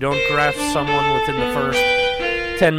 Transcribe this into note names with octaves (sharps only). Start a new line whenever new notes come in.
A#4 C5
D4
A4
B3
B4 G5
F4 A#4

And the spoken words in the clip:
don't grasp someone within the first 10